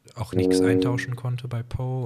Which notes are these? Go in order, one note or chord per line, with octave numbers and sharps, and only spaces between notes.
F#2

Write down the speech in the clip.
auch nichts eintauschen konnte bei Poe.